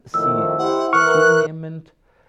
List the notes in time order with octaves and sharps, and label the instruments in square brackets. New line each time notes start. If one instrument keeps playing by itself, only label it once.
[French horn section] F2 A2 D#3 [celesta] E6
[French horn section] E4 G4 C5 [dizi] F#5
[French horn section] E3 A#4 [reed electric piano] C#6 F6 [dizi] F#6